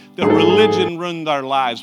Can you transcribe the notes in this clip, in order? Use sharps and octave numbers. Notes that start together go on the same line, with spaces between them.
G#2 F#3 A3 G#4
A4
G#4
G#4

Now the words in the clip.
that religion ruined their lives.